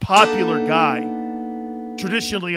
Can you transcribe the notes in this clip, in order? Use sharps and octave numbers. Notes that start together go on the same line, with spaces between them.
A#3 B3 D4 D#4 A4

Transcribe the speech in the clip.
popular guy traditionally